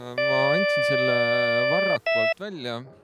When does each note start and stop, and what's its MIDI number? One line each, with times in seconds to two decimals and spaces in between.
0.18 1.96 74
2.06 2.32 76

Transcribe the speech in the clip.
ma andsin selle Varraku alt välja.